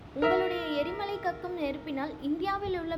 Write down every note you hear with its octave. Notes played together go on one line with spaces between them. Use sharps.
A#4 E5